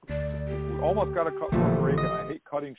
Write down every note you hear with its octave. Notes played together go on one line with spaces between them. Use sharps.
D2 D5
G4
A1 A#2 D3 E3 F3 A3
D#5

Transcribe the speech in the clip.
We just we, we almost got a cut for a break, and I hate cutting